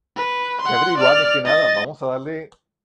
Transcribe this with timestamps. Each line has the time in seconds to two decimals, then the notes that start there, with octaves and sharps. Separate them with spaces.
0.16 B4
0.61 F#5 C6
0.98 D5 F6
1.45 D#5 A6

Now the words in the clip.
que averiguar ni que nada, vamos a darle